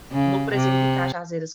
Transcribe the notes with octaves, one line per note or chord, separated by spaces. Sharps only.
C#3
C3